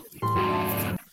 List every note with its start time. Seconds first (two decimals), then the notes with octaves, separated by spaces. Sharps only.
0.22 A2 E3 G3 C6
0.36 F2 G#2 G3 F#4 G4
0.48 D4 E5 A5
0.71 F#1 B2 D3 D5